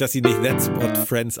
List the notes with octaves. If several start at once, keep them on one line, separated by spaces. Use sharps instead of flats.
F4 G4 A4
G2 B2 D3 E3 G3
A2 D#4